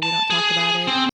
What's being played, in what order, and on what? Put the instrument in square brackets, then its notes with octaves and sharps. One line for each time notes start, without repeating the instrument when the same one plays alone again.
[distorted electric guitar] A5
G#4
C4